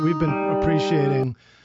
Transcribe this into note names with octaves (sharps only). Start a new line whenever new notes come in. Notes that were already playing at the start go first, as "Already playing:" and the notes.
Already playing: D#4
G3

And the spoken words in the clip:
We've been appreciating